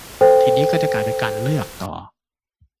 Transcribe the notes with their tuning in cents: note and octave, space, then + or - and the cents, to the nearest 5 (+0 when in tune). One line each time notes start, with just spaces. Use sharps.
A4 +0 C5 -15 G5 +0